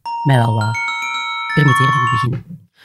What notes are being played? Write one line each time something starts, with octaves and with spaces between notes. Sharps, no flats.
A#5
G7
F6
C#7
E6
D7
E6
A6
C#6
C6
F7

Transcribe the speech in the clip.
mij wel wat permitteren in het begin.